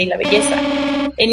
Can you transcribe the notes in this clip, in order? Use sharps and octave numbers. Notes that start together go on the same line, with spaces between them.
C#4 D4